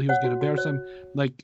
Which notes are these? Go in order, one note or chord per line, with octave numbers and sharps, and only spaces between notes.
C#5 F#5
F#4
F#4
C#5